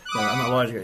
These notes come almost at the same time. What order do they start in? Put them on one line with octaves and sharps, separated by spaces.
F#6 D6 D#6 B5 F#5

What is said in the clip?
É, analógica.